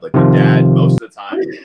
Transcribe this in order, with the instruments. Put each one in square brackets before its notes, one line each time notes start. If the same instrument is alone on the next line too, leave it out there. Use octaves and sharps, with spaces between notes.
[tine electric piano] C3 D#3 F3 F4